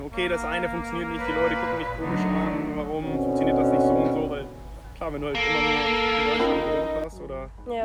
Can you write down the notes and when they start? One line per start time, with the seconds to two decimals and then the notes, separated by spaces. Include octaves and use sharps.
0.13 A#3
1.21 A#2 B4
2.02 D3 F#3 A3 D#4
3.02 B2 D3 C4 C#4 F#4
5.35 A#3 A4
6.39 C#4 D#4 F4 A#4